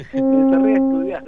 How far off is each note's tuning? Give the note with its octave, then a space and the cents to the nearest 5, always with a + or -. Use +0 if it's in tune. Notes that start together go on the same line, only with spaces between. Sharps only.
C4 +40